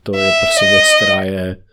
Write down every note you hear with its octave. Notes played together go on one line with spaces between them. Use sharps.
E5
D#5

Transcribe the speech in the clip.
To je prostě věc, která je